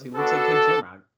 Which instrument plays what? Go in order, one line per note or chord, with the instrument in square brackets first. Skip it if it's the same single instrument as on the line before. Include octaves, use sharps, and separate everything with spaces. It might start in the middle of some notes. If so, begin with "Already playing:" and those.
[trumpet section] B3 D4 F#4 A4